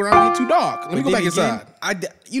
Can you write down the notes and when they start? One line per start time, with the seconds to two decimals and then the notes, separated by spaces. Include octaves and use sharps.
0.12 F4 G5 D6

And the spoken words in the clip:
around and get too dark. Let me go back again, inside. I you